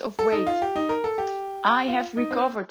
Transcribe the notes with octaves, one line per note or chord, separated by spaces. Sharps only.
A4
D#4
F4
G4
D#4
A#4
A4
G4
F4
D#4
C4